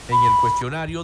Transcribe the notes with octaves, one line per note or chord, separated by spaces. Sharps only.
B5